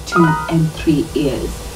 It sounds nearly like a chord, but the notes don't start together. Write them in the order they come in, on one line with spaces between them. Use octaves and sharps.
F6 D#6 B5 F#6 A#5